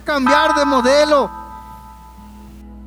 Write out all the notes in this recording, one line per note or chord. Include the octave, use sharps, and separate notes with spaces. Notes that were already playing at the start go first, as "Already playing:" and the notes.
A5 B5 D#6 E6 G6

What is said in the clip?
cambiar de modelo.